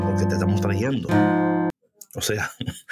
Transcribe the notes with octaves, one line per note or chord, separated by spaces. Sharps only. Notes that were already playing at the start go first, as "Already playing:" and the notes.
Already playing: G2 F3
G#2 F3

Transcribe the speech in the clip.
porque te estamos trayendo. O sea,